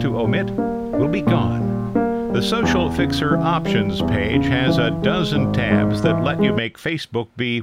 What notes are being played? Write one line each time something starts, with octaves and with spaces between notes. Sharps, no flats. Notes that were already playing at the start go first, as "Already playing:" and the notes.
Already playing: A#2
G3
A#3
D4
A#2
G3
A#3
G3
E2
C#3
E3
G3
E2
C#3
E3
G#3
G#1
G#2
E3
G#3